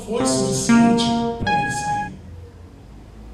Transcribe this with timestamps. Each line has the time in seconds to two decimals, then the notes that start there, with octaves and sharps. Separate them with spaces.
0.20 C3
0.69 A#3
1.47 G#5